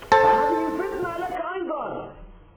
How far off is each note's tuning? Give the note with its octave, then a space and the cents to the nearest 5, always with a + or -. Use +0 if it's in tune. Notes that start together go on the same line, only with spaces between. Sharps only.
A4 +0 C5 +25 A5 +10